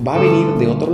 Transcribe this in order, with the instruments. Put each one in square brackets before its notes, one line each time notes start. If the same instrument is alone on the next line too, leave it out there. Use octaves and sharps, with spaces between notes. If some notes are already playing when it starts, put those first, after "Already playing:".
[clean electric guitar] G2 D3 F3 A3 C#4 [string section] A4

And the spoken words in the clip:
va a venir de otro